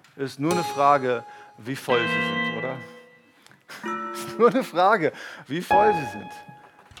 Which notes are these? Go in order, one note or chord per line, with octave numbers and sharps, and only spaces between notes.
G#4
E3 A#3 C5 B6
A3 F4 E6
G#5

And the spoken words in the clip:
Ist nur eine Frage, wie voll sie sind, oder? Ist nur eine Frage, wie voll sie sind.